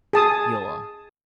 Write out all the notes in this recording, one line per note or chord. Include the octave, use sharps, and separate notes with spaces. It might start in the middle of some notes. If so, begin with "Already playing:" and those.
G#4 A5 D#6